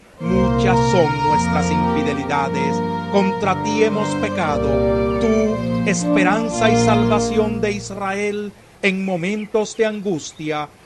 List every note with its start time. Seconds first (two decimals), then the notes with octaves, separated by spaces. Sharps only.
0.21 C2 A#2 A#3 C5
0.74 A#4
1.26 F2 F3 A#3
1.80 G4
2.32 G2 F3 A#3 A#4
3.37 G1 G2 D3
3.90 C5
4.42 C2 A#2 G3 A#3 D5
5.48 A#1 A#2 F3 C5
6.00 D4
6.53 A#1 A#2 A#3 F4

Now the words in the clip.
Muchas son nuestras infidelidades, contra ti hemos pecado. Tú, esperanza y salvación de Israel, en momentos de angustia,